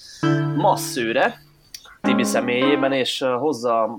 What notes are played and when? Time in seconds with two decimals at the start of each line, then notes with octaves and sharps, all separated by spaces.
0.23 D3 E4 G6
2.04 G#3 C4 C#4
2.61 C4 D#4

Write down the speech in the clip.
masszőre, Tibi személyében, és hozza